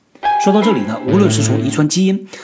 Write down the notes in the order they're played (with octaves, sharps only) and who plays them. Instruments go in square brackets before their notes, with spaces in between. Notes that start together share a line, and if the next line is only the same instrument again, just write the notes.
[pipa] G4 G5 G#5
[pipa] C4 B5 [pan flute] D4
[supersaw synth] A2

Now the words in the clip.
说到这里呢，无论是从遗传基因，